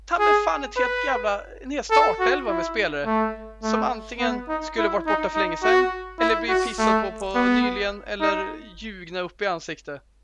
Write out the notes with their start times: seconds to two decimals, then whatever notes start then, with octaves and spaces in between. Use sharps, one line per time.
0.19 G#4
0.76 B4
1.90 A4
2.19 F#4
2.48 E4
3.05 A3
3.63 A3
4.19 B3
4.48 D#4
4.78 E4
5.06 D#4
5.35 D#4
5.63 F#4
6.20 E4
6.49 F#4
6.78 A3
7.35 B3
8.20 D#4